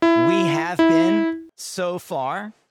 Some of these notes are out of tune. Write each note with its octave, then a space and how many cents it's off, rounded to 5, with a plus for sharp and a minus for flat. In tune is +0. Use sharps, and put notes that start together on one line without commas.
E4 +20
E4 -15